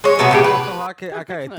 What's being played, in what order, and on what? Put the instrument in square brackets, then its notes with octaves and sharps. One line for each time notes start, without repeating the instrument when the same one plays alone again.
[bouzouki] G#3 C#5
B2 F#3 B3 E5
A2 C#3 G4
B4